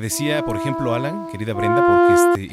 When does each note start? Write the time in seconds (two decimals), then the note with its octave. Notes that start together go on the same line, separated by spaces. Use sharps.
0.12 E4
1.56 F4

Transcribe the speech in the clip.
decía, por ejemplo, Alan, querida Brenda, porque este,